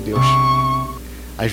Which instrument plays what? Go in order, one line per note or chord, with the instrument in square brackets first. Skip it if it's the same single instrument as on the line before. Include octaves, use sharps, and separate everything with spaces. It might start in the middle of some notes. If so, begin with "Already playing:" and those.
[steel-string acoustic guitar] C3 [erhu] C#6